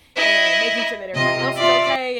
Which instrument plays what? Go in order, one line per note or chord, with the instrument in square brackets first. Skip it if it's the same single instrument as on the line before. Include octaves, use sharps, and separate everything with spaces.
[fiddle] E4 D#5
[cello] C3 F4 [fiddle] D#5
[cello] F4 E5 [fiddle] D5